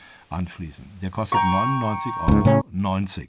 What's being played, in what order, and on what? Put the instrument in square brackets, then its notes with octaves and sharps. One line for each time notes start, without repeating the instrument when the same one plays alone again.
[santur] G5 A#5 C#6
[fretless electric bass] C#2 G#2
A2 C#3 C#4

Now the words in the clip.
anschließen. Der kostet 99,90 Euro.